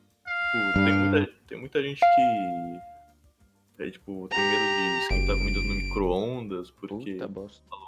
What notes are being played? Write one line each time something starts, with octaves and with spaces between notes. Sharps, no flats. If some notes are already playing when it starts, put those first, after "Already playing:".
F5
G2
F5
G4 A#5
F#1 D7